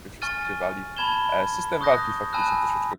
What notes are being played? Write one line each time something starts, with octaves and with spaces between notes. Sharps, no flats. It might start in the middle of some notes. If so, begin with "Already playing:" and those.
G#5 C#6 F6 A6 D#7
A5 B5 G#6 E7 G7
C#6 D#6 F#6 G6 A#6
G#5 A5 B5 E6 F#6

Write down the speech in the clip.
tych wszystkich rywali. E, system walki faktycznie troszeczkę